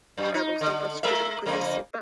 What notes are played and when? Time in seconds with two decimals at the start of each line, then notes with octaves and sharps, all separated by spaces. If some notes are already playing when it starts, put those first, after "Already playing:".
0.17 F#2
0.34 D#4
0.61 D3
1.03 G#3 A#4 E5
1.46 F2 C#3 A#3